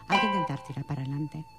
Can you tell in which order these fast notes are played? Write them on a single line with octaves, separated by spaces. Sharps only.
G5 B5 C5